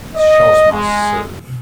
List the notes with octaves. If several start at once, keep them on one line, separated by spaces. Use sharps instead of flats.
D#5
G#3